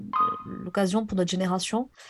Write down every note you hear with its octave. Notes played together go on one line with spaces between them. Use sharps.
C6 D#6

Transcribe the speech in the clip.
l'occasion pour notre génération